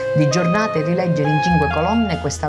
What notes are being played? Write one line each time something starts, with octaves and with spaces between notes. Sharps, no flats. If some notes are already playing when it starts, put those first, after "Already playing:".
Already playing: C5
D#5
C5
G#5
F5